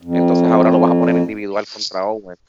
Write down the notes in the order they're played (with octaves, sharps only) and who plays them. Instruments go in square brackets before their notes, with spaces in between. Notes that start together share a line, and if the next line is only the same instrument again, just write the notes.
[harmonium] F2